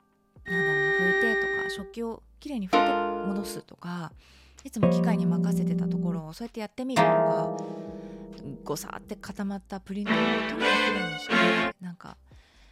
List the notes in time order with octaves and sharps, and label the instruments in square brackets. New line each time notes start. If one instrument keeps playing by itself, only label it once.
[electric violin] G4 A#6
[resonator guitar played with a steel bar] G#3 D4 F4 A4 A#4
[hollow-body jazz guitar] F3 G3 A#3 C5 C#5 D#5
[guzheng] E3 F3 G3 G#3 A#3 D#4
[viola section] E3 G3 A3
A3 D4 B4 C5 F#5
F#5
F3 A3 C4 C#4 F4 C#5